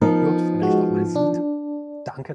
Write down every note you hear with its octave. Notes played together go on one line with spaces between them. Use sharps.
F3 B3 D#4 A#4
G#3 F#4
D4